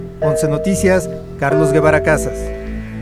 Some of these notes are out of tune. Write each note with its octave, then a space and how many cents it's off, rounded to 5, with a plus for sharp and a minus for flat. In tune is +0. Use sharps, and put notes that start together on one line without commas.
A#4 -5 D#5 +25
G4 -10 E5 +5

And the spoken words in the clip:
11 Noticias, Carlos Guevara Casas.